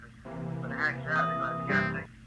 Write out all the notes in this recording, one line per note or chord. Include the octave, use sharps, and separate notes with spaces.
C3 E3 A#3
E5 D#6
G2 C4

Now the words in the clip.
And, but in actuality, like we gotta take